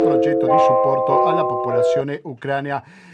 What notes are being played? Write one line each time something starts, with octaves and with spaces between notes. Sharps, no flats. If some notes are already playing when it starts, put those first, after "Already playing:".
Already playing: E4 A4 C5 F5
C5 D#5 G5 C6
F#4 B4 D#5 G5 C6
G4 B4 E5